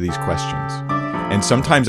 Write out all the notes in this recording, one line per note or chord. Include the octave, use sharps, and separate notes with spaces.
C#3 G4 A4
G3 D4 D5 E5 D6
D#1 F3 B5
D#2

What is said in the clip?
these questions." And sometimes